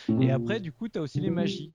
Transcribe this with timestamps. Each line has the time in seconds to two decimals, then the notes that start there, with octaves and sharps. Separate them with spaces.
0.08 A2
0.17 C3
0.24 A#2
1.15 D3
1.26 E3
1.38 G3
1.50 F3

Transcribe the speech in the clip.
Et après, du coup, tu as aussi les magies.